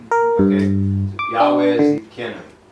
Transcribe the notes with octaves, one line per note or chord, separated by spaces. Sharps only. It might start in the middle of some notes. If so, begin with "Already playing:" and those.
A#4
G2
D6
D4
D3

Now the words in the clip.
Okay? Yahweh Tsidkenu,